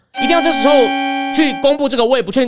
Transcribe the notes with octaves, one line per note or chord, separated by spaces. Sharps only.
C#4 G5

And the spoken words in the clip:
一定要这时候去公布这个？我也不确定。